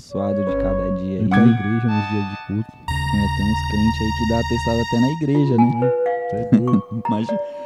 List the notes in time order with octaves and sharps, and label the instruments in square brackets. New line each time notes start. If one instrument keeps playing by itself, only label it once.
[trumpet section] C#5
[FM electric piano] G1 C#4 B4
[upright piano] F#5 D6 G#6
[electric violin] D#5 A5
[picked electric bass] D#1 D#2 C#3 [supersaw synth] A#5
[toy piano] F4
G#5
B4
F5
C#6
A#5
D5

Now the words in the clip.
suado de cada dia Ir pra aí. igreja nos dias de culto, É, tem uns crentes aí que dá atestado até na igreja, né? Você é doido. Imagi-